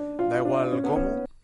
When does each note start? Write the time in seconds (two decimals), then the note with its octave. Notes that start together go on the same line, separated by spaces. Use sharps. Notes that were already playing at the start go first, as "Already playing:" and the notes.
Already playing: D4
0.19 F4
0.45 D4
0.72 C#4
0.84 B3
0.96 C#4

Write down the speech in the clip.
Da igual cómo,